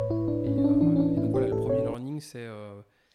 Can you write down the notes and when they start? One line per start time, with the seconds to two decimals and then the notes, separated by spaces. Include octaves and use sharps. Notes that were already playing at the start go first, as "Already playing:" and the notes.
Already playing: A2 B4 C#5
0.10 A2 E4
0.28 D4
0.47 A2 C#4
0.58 C#4
0.64 D4
0.81 E3 D4
0.96 C#4
1.00 D4
1.17 A2 E4
1.34 G4
1.52 A2 A4
1.69 C#5